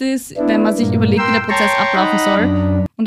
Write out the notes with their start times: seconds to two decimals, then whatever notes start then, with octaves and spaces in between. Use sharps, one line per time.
0.37 B3 D4 E4
0.79 G2 A#2 A#3
1.18 A#4 G5 C6 E6
1.50 C#5 G5 A5 A#5 C6 C#6
1.95 D#4 D#5 F#5 A#5 B5
2.35 F#2 D4